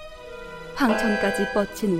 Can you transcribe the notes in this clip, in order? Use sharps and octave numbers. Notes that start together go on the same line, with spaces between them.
A#4
G#3 A3 B4 C5 G5 G6 G#6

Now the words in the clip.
황천까지 뻗친